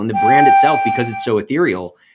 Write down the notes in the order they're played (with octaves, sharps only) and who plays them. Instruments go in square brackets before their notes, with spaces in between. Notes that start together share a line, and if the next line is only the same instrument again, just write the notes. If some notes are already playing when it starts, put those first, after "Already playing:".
[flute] G5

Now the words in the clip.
And the brand itself, because it's so ethereal,